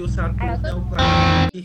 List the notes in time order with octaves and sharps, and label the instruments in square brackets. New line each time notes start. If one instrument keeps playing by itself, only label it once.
[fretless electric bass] B1 G#2
[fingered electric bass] F2 E3 [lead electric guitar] D#3 C4